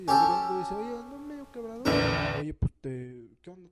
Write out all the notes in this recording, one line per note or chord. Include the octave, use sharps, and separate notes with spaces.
C#4 G4 A4
A#1 E2 D3 A#4